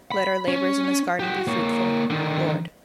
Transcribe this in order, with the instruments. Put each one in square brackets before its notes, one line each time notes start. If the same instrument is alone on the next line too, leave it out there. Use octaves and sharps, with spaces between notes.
[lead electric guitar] B5
C#4
F#4 G4
A#3 C#5
D3 D#3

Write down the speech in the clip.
let our labors in this garden be fruitful. Lord,